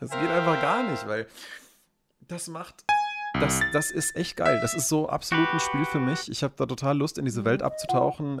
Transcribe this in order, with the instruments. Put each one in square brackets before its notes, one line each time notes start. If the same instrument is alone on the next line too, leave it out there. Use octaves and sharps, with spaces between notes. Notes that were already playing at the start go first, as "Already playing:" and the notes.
[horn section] A#4 C5 E5 F5 G5
[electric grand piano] G#5
C2
A6
E5
[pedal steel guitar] F#4 G4 B4
[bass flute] G3
D#5
[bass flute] F4 [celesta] F#5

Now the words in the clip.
Das geht einfach gar nicht, weil das macht das, das ist echt geil. Das ist so absolut ein Spiel für mich. Ich habe da total Lust, in diese Welt abzutauchen.